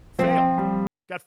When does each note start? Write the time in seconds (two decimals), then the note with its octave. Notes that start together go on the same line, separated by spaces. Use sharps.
0.19 F3 C4
0.58 G3